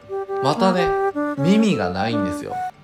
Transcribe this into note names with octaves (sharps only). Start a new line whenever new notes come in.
G4
G4
A#3
G4
D4
C#4
A4
G5
D4
F#5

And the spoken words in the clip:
またね耳がないんですよ。